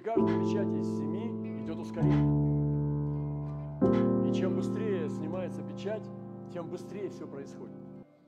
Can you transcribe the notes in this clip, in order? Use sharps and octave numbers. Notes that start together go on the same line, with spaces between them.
A2 F3 A3 E4 G4
D2 D3 A3
A#2 G3 C4